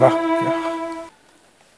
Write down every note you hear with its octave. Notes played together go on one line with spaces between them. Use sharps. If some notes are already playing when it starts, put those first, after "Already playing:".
Already playing: E4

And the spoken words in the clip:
vakker.